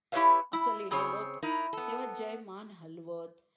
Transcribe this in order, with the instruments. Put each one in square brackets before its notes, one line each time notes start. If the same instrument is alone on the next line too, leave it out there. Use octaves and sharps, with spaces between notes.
[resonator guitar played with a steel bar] E4 G4 B4 C#5 E5 F5
E4
C#3 C4 G#4 C5 C#5
D#4 E4 A#4
B3 A4